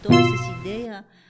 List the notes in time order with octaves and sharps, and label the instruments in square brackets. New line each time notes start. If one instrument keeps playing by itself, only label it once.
[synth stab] G#1 B2 F4 C6 E6